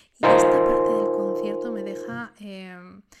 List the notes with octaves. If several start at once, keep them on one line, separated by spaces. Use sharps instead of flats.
D#4 F4 A#4 C5 G#5 C6